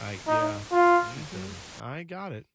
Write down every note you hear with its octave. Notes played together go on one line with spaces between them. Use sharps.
D#4
F4